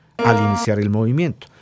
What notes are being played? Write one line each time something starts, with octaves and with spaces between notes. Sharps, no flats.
A#3